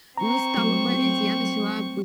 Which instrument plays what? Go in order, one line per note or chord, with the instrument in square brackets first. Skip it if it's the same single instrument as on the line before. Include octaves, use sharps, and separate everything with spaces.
[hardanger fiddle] C4 C#6 [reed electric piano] A#5
[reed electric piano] F#3 A3